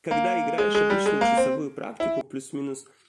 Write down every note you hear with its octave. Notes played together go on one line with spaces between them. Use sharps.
A#3
G#3
G#3
G3
G#3
A#3
C4
E4